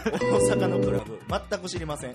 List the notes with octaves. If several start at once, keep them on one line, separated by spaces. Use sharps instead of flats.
B2 B4
G3 D4 G#4
B2
G3 D4 G#4